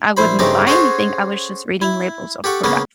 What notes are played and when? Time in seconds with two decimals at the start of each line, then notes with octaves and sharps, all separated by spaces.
0.17 A#1 E4 C5 B5
0.39 G2 C#3 A3 C4 D#4 D6
0.67 C#4 F#4 G#4 A4 C5 C#5
1.82 E4
2.44 G4 A4 F#5 C#6
2.64 C#3 A#3 B3 C#4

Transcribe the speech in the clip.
I wouldn't buy anything. I was just reading labels of products.